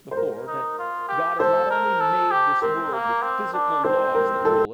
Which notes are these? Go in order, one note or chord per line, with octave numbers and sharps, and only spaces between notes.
C5
A#4
D#4
F4
G4
A4 C5
A#4
A4
G4
C4 A#4
A#3
C4
D4
C4 C5
A#4
A4